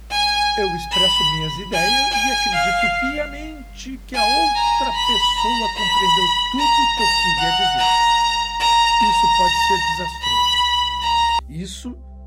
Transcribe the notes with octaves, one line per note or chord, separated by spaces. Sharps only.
G#5
B5
G#5
G#5
F5
G#5
A#5
B5
A#5
B5
A#5
A#5
F#5
A#5
A#5
A#5
B5
A#5